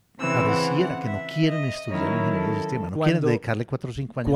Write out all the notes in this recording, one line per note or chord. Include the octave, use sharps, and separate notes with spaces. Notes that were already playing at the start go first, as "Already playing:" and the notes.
C#3 E3 C4 E6
F#5
F#5
E5
D#5
D#3 F#3 C#4 E4 C#5
A4